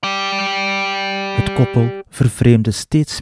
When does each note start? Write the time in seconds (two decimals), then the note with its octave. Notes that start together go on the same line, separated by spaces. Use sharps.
0.04 G4 D5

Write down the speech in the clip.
Het koppel vervreemde steeds